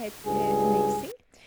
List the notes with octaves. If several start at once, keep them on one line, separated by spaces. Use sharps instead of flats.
C#2 G2 G#4